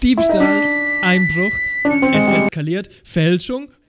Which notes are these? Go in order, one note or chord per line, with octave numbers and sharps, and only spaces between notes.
E4
D#4
D4 B6
D4
C#4 C#7
C4
G#3
G3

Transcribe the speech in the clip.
Diebstahl, Einbruch, es eskaliert, Fälschung,